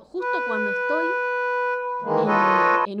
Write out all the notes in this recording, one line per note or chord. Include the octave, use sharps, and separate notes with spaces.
B4
D#3 E3 G#3 A#3
F4 A4 B4 C#5 D#5